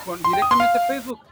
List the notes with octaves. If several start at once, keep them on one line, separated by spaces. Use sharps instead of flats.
C6
G5
D#6
C6
F5